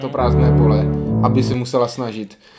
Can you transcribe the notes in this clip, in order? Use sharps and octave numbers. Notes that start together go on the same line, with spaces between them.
D2 D3 F#3
A1